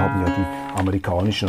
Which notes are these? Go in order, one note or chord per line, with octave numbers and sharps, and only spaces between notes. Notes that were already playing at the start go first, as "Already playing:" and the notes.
Already playing: C#3
C#4